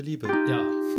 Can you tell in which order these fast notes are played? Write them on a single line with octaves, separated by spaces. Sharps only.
F4 G4 D#4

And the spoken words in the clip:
Liebe. Ja,